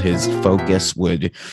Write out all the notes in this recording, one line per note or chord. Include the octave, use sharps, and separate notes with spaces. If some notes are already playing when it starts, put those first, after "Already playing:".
Already playing: C4 C#4
A#2 E4
F4
G4
E2 E5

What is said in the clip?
His focus would